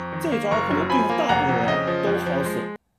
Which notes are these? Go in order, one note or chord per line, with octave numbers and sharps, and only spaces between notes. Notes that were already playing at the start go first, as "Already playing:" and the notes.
Already playing: F2 A#5 C#6
D#3
A#3
F#1 A#5 C#6
F#2
F3 G#5 B5
A#3
F1 F#5 A#5
F2
C#3 D#5
F3
F2
F3
G#3